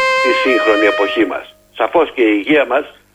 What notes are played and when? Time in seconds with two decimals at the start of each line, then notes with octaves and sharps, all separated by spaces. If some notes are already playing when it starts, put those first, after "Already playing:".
Already playing: C5
0.49 D#5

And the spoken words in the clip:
στη σύγχρονη εποχή μας. Σαφώς και η υγεία μας